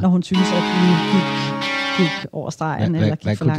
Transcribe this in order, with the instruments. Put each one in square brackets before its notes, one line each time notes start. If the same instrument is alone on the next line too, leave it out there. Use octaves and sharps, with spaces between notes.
[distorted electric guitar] C#3 B5 [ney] G#3 [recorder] D#4 [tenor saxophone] F#4
[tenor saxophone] C#4
[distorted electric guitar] G3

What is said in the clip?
når hun synes, at vi gik, gik over stregen Hvad, eller hvad, gik hvad for kunne langt.